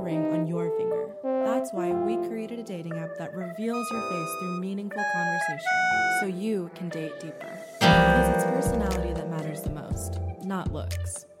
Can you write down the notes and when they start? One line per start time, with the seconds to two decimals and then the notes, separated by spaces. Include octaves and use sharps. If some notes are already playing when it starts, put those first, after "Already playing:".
0.11 D#4
0.55 A4
1.25 C4
1.77 F4
3.73 D#6
4.98 G#5
5.66 F#5
7.81 E3 F3 G3 A#3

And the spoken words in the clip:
ring on your finger. That's why we created a dating app that reveals your face through meaningful conversation, so you can date deeper. Because it's personality that matters the most, not looks.